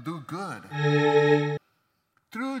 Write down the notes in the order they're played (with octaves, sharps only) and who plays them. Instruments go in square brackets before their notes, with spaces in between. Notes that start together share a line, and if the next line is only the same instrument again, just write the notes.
[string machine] D3 A4 G#5 A#6